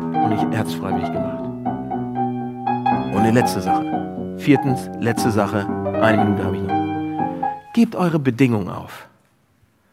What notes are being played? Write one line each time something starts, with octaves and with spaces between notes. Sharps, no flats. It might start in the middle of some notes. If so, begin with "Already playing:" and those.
Already playing: E2
D#3 G5
F#5
F5
E2 F#5
E2
E2 F#5
F5
C2 E5
B2
C2 F#5
B2 F#5
B2 G5
B2
B2 G#5
G#5
C2
F#2 G5
F#2 G#5
D#3 G5
F#2 F#5
F#2
D#3
G#5
F#2 G5
D#3
F#5
G2 G5
D#3
G2
D5
D#3 D#5
E5
F5
G2 F#5
G2
D#3 G5
D#3
F2 G#5
G#5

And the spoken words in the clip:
und ich hat es freiwillig gemacht. Und eine letzte Sache. Viertens, letzte Sache, eine Minute habe ich noch. Gebt eure Bedingungen auf.